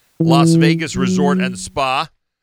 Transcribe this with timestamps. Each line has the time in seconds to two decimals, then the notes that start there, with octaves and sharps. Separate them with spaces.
0.20 E3
0.95 F#3